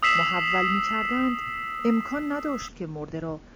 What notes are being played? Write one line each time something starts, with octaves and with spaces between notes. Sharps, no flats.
D#6 E6 B6 C7 E7 F#7